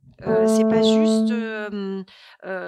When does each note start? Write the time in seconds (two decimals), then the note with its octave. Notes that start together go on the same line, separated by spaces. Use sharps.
0.26 A3
0.71 A3